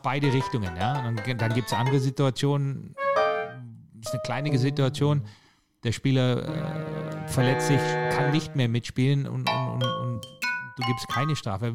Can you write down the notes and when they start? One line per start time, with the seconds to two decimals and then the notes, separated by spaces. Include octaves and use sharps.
0.23 A#4
0.40 G3
0.66 F#4
0.81 F#5
0.95 A4
1.17 C4
1.39 D4
1.50 A3
1.72 A#5
1.86 G#4
2.98 C#5
3.16 A4 D#5 F5 G5 D6
4.06 D#5
4.49 D3
4.98 G#2
6.48 D#3
7.38 B2
9.47 E5 F5 G#5 A5 B5 C#6
9.81 C5 C#6
10.23 G7
10.42 B5 F#6 C#7 D#7 E7
10.82 G5 C6
11.10 C#6 D#6 G6 B6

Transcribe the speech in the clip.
beide Richtungen, ja. Und dann, dann gibt es andere Situationen, ist eine kleinige Situation. Der Spieler äh, verletzt sich, kann nicht mehr mitspielen und, und, und, und du gibst keine Strafe.